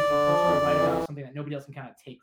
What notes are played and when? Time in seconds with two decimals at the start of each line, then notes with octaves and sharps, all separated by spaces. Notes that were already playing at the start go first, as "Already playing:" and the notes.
Already playing: D5
0.09 D3
0.26 F3
0.44 F2
0.62 F2
0.80 E3